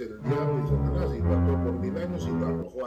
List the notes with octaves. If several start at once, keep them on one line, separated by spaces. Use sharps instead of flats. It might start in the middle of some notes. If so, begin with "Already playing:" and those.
D3
C#2
F2
G2
E2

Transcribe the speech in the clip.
el diablo y Satanás, y lo ató por mil años y lo arrojó